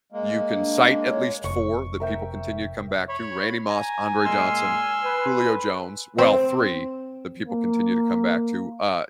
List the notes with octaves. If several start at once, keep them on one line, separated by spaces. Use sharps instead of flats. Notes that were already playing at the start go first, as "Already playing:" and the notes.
G#3 A#3
D4
C#5
F1 C#6
A#4 E5 G5
C#5 B5
G#5 A#5
A#2 G#3 C6 E6 F6
B4
C4
A#3